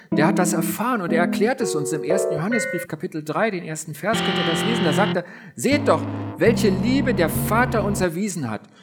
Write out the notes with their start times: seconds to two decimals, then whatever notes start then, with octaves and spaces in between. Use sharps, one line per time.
0.12 F3 G#3 D#4 E4
1.08 G#3 B3
1.60 F#4 A#4
2.10 F#4 A4 A#4 C5 D5 E5
2.51 C5 C#5 F#6 A#6 C7
4.13 F3 G4
5.72 G#2 A3 C#4 D4
6.45 E1 C3 G3 A#3
7.33 E1 D2 C#3 A#3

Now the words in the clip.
der hat das erfahren und er erklärt es uns im ersten Johannesbrief Kapitel 3, den ersten Vers, könnt ihr das lesen, da sagt er, seht doch, welche Liebe der Vater uns erwiesen hat.